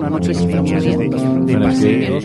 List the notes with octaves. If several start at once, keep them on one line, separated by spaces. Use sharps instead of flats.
F2
F2
F2
D#3
D#3
A#3
C3
C3
F3
C4
C4
D#4